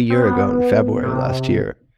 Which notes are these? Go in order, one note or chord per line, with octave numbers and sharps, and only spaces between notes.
C4
B3
C3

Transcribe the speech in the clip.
year ago in February last year.